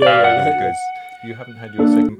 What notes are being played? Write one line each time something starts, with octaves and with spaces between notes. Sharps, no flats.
D5 F5
F#5
A#3 D4 A4